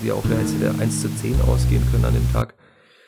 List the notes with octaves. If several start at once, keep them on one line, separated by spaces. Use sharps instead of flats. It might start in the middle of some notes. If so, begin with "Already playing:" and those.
A2 D#3
B1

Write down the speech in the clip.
die auch ja jetzt hätte 1 zu 10 ausgehen können an dem Tag.